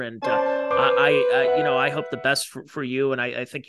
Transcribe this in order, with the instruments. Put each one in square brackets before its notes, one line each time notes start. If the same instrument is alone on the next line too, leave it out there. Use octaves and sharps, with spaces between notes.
[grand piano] C#4 C5 D5 [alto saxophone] A5
[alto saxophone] B4 [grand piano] C5 D6
[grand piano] E5 F#5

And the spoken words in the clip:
And uh, I, I, you know, I hope the best for, for you, and I, I think